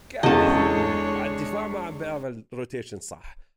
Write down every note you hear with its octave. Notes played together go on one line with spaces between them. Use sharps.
E2 C#3 G#3 D4 A4 C#5 D#5